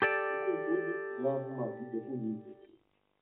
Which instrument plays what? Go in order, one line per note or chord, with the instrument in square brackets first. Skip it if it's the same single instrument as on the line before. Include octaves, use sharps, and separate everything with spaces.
[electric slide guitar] G4 A4 D5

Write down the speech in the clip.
E, contudo, leva uma vida bonita.